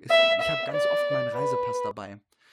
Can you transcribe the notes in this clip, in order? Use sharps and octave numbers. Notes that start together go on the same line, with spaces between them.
E5
E5
D5
B4